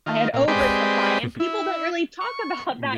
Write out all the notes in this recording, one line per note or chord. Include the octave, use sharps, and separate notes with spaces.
D#3 F4
A#2
G#3 C4 G4 B4 D5 D#5
E4
C#6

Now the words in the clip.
I had oversupply and people don't really talk about that.